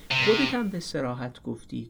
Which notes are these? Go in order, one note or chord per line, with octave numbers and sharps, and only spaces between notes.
C3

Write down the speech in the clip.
خودت هم به سراحت گفتی.